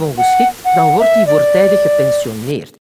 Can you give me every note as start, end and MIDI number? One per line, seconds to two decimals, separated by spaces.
0.18 0.47 78
0.65 0.99 78
1.00 1.26 76
1.27 2.21 74